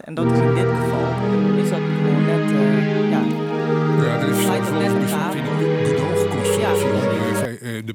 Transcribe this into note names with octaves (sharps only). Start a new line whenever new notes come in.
E2 B2 A#3 E4 G4 A#4
G4 A#4
D#3 G3 B3 G#4
D#3 G#3 D#4 G#4
G4
D#3 A#3 D#4 G#4
G4 A#4
A#2 G3 A#3 D#4
D#3 G3 A#3 D#4
G#4 B4
G2 E3 G3
A#4 C#5
G#2 G3 A#3 D#4